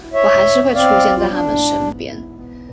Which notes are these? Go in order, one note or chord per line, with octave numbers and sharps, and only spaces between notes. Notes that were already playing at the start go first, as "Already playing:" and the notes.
C#5 E5
C4 D5 F5
F#3 F4
D4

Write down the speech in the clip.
我还是会出现在他们身边。